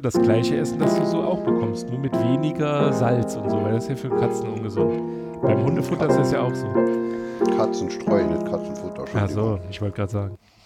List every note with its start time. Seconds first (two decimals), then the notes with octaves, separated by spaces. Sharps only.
0.14 A#2 F3 C4 F4
0.81 F3 G#3 E4 G4
1.47 F3 A#3 F4
2.12 F3 C4 E4
2.79 E3 G#3 C4 G4 A#4
3.44 G3 A#3 E4
4.10 A#2 G3 A#3 F4 G#4
4.77 E3 A#3 F4 A#4
5.42 C3 G3 C#4 F4 C5
6.08 C3 G3 C4 F4 C5
6.75 A#3 F4 C5
7.41 G3 A#3 F4
8.07 F3 G#3 E4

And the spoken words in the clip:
das gleiche Essen, das du so auch bekommst, nur mit weniger Salz und so, weil das ist ja für Katzen ungesund. Beim Hundefutter ist das ja auch so. Katzenstreu, nicht Katzenfutter. Ach so, ich wollte gerade sagen.